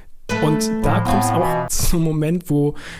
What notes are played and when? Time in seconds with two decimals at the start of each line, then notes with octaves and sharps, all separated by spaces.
0.29 A3 B4
0.82 A2 F3
1.05 A2 B3 C4 F4
1.37 B2 E3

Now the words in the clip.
und da kommt es auch zum Moment, wo,